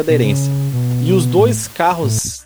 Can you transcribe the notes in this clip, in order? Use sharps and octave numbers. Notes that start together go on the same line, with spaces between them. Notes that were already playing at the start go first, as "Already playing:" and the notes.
B2
C#3
B2
A2
A2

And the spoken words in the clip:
aderência. E os dois carros